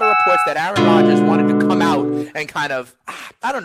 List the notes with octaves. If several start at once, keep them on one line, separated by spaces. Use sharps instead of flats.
F#5 G#5 E6
B2 D3 G#3 F4